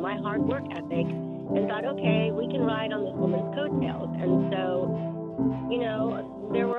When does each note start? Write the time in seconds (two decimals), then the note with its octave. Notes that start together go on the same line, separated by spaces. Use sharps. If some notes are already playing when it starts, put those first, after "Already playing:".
Already playing: E2 C3 G3 E4
0.35 G2 D3 C4 E4
0.91 C3 E3 G3
1.46 A2 G3 D4
2.02 E2 E3 G3 D4
2.58 C3 A3 D4
3.14 A2 E3 G3 E4
3.70 E2 D3 C4 E4
4.26 C3 E3 G3 C4 E4
4.82 A2 E3 A3 E4
5.38 C2 C3 A3 E4
5.94 A2 G3 C4
6.50 G3 C4 E4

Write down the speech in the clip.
my hard work ethic and thought, okay, we can ride on this woman's coattails. And so, you know, there were